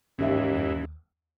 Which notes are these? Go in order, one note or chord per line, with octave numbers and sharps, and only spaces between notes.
D#2 G#2 E3 C#4 G4 E5